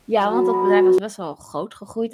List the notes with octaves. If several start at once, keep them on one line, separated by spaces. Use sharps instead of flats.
F#3 A5
F#3 B5
B2 A#5
B2 A5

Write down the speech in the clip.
Ja, want dat bedrijf was best wel groot gegroeid.